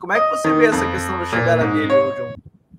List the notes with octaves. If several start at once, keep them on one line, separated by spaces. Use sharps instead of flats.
D#5
D#3
F2
A#2
G#2
C#5